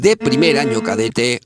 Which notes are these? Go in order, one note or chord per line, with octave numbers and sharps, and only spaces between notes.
A3 A#3 A4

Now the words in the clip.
de primer año cadete,